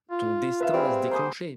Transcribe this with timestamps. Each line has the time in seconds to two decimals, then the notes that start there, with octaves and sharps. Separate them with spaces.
0.11 F4
0.60 B4 E5 F5
0.74 G3 C4 G#4
1.11 A#3 C5 G#5 D#6